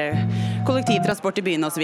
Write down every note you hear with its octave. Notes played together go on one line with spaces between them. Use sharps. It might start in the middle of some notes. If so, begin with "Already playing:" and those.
Already playing: F#5
A2 F3 A3
D#3 F#3 F5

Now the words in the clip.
eh, kollektivtransport i byene osv.